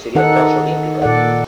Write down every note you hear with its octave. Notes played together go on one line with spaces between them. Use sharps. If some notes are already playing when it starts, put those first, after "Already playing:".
D#3 D#4 A4 F#5
A#2 A4 D5 F#5